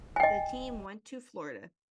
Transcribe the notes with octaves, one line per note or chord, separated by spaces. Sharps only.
D#5 G5 G#5